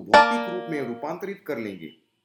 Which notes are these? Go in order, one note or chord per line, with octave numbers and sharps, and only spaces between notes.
A#3 D5 A5